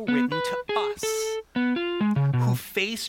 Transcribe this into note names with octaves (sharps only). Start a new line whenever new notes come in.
B3
B4
G#4
A4
B3
F4
G#3
C#3
B2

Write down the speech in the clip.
written to us who face